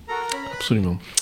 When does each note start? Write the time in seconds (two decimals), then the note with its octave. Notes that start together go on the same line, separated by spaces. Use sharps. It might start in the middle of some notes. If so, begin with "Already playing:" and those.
0.08 F#4 A4 A#4 A#5
0.32 C#4 B5
0.42 A#5
0.51 B4 B5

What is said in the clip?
Absolument.